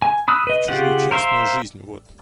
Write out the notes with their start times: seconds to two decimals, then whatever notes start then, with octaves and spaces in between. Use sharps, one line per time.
0.02 G#5
0.28 B5 D#6 E6 F#6
0.47 B4 D#5
0.68 C#3 F4 G4 F#5
1.11 A#4 C5 E5 F5 C6